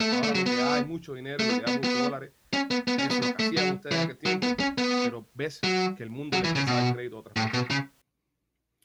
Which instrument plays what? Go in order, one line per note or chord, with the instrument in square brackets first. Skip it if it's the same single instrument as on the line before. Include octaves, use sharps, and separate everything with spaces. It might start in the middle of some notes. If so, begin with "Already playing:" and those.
[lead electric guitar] A3
B3
A3
F#3
B3
A3
B3
B3
B3
C#4
B3
B3
C#4
B3
B3
A3
F#3
E3
F#3
B3
C#4
B3
F#3
F#3
E3
C#3
B2
A2
B2
C#3